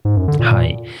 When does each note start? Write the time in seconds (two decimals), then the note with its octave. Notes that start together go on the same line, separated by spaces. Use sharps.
0.05 G#2
0.16 F#2
0.28 D3
0.39 A#2